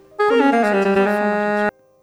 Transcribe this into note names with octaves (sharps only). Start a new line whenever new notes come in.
G#4
A#4
C#4
A#3
G#3
G3
G3
G3
G#3